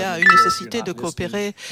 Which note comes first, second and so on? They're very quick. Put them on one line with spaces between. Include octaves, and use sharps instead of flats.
B6 A6 E6